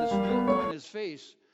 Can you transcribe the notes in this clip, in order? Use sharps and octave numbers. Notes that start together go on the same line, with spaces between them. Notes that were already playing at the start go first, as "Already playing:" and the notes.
Already playing: A#3 F5
G3
B3
A3 C#5